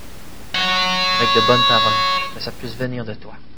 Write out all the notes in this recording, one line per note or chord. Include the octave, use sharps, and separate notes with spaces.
C#5 F#5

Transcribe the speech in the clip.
avec de bonnes paroles, que ça puisse venir de toi.